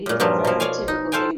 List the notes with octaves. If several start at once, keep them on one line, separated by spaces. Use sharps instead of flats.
F#2 A#2
G2 A#2 F3 F#3
B2 F3
C#5 D5 F5 G#5
D#4
A4 C5 F5 G5 G#5